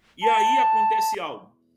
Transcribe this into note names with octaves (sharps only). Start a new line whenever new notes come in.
A5